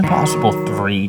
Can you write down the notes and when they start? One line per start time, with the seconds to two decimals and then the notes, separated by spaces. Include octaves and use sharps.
0.04 D#3 F#3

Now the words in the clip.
Impossible 3